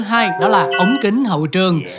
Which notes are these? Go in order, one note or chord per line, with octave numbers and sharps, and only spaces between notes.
F#5 A#5 G6
G4 C5
F5
C#6 F#6 B6 E7 F#7 G7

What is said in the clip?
hai đó là ống kính hậu trường.